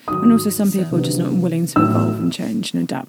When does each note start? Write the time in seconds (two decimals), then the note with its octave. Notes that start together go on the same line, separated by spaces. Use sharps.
0.07 G#2 D#3 F#3 D#6
0.91 C3 D#3 F#3 B3 D4
1.76 A2 F#3 E6